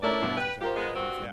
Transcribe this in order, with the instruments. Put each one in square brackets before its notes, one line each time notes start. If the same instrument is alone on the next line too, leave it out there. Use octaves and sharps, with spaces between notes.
[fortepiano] A3 C#4 A#4 [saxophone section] D4 E4 D5
[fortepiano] G2 B2
[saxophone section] B4 [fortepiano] G5
[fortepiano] F4 A#4 C5 [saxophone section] G4
[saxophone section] G#3 B3
G2 C4 F#4